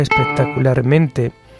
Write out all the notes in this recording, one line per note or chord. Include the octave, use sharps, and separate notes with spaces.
A4
D3